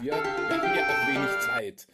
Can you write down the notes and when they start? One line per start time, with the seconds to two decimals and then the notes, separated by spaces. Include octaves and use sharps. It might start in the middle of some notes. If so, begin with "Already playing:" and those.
0.11 A4 F5
0.24 G4
0.37 F4
0.51 E4
0.63 G4 G5
0.76 A4
0.89 A4
1.02 A#3
1.15 G3 F5
1.41 A#3